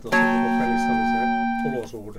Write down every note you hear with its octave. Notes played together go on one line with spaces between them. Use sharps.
F#3 A#3 C#5 G5 A5